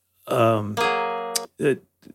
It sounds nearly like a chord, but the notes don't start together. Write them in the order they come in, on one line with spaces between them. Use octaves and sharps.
A#3 G#4 F#3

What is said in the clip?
um, it,